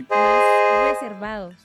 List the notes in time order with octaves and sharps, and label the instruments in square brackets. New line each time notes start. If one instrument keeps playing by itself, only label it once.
[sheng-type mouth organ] G#4 C5 D#5